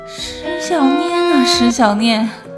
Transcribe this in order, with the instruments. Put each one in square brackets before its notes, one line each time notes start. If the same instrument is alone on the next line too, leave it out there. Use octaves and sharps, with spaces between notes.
[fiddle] D#4
F4
F4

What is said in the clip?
石小念啊，石小念，